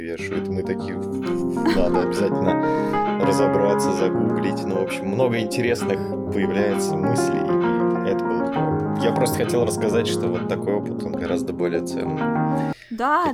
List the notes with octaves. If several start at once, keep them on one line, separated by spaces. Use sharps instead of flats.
G2
G3
G2
A#3
G2
G3
C3
F3
C3
A#3
C3
F3
A#4
G#3
C#3
D#4
A#4
G#3
G#4
G#3
C#3
C#4
G#4
G#3
C#4
F3
A#2
G#3
C#4
F3
C5
C#4
G3
F4
C5
C#4
G#2
G3
G#2
C4
G#2
G3
F4
G3
D#3
C#4
F4
G3
F3
A#3
F3
F4
F3
A#3
C#4
D#3
G#2
G#3
C#4
D#3
G#2
F3
G#2
A#3
G#2
F3
A#2
G#3
A#2
C#4
A#2
G#3
C4
C3
F2
F3
C4
C3
D#3
A#3
D#3
C#4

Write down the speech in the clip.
вешают. Мы такие, надо обязательно разобраться, загуглить. Ну, в общем, много интересных появляется мыслей, и это было клево. Я просто хотел рассказать, что вот такой опыт, он гораздо более ценный. Да,